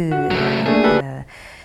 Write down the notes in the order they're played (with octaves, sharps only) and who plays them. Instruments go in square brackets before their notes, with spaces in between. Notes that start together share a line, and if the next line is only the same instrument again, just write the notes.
[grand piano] F#4
[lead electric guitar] F#3 A3
[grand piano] A3 [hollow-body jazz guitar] A#3 D4 [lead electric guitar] G#4
[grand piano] G4 A4 B4